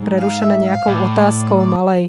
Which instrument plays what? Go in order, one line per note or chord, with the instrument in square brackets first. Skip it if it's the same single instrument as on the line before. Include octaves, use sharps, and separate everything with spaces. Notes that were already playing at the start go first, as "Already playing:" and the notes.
Already playing: [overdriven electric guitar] G#2
[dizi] F5
E5
F5
[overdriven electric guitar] A2 [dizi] D5
[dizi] D5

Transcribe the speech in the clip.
prerušené nejakou otázkou malej